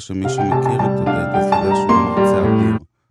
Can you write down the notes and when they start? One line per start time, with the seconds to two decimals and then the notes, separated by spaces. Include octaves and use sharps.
0.24 C3 F5
0.38 G5
0.52 C3 A5
0.65 A5
0.79 G3 A5
1.06 D4 F5
1.34 G3 G5
1.52 A5
1.61 G3
1.71 A#5
1.89 A#3 C6
2.17 G3
2.44 A2